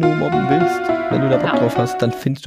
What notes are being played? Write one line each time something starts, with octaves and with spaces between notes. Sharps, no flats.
F4
F#4
F#4
F4
E4
D#4
D4
C#4
F#4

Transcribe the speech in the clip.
du mobben willst, wenn du da Bock Ja. drauf hast, dann findest